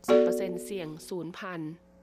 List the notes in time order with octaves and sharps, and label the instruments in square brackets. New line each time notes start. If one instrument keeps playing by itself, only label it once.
[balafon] B3 F#4 A4 D5